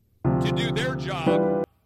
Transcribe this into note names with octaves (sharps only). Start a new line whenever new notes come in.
D2 C3 F3
E3 G3 D4 F4 B4